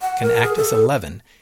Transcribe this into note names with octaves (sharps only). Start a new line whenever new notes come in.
F#5
A#4
G#4
A4